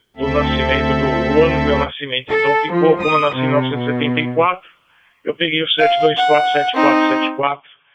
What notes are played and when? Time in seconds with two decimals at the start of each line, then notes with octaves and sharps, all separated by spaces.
0.16 D2 C4 A4 E5
2.28 A4
2.72 F3
3.03 D#6
3.35 C3
3.74 B2
5.79 F5
6.17 F#5
6.74 C4 D#4